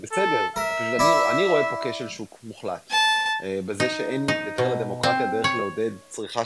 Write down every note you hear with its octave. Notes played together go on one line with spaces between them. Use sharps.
A4
A#4 E5
E4 D5
A5
D#4
D#4
B2
C4
C#5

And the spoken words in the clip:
בסדר. פשוט אני, אני רואה פה כשל שוק מוחלט, אה, בזה שאין יותר לדמוקרטיה דרך לעודד צריכה